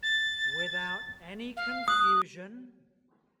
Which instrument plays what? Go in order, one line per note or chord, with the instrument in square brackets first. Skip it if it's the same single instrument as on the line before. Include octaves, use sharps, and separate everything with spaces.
[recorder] A6
F5
[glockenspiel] D#6 [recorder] F#6